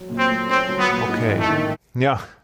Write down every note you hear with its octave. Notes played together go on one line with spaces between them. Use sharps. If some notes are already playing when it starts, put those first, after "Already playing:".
Already playing: F#3
A#2
C4
A3
C4 C#4
F#3
B3
A#2
G#2
A1
A3
D#3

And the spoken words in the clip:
Ja. Okay. Ja,